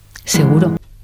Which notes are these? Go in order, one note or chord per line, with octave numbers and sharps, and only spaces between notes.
G#2 E3 G#3